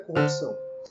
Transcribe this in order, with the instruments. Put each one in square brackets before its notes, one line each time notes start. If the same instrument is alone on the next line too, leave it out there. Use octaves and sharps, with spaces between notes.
[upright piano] D3 [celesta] C5